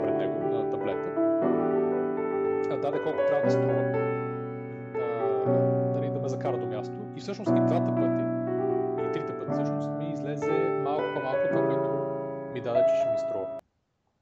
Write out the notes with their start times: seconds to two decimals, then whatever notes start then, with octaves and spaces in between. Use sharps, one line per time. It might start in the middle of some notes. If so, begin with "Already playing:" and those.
Already playing: D3 A3 D4 E4 F#4 G4 A4 B4
0.15 F#4
0.41 G4
0.81 B4
0.91 A4
1.16 E4
1.41 E3 G3 B3 D4 F#4
1.53 A4
1.59 G4
1.70 G4
1.75 A4
1.92 B4
2.17 A4
2.31 G4
2.44 A4
2.93 B4
3.13 B4
3.18 C#5
3.43 B2 G3 C#4 B4
3.69 C#5
3.94 A4
4.94 A4
5.19 G4
5.45 B2 F#3 C#4
6.45 F#4
7.46 B2 F#3 B3 D4 E4
7.72 E4
7.97 E4
8.47 F#4
8.58 G4
8.70 F#4
8.98 A4
9.48 D3 A3 D4
10.42 A4
10.49 G4
10.99 B4
11.16 B4
11.32 C#5
11.49 C#3 E3 G3 C#4
12.75 E5
13.01 E5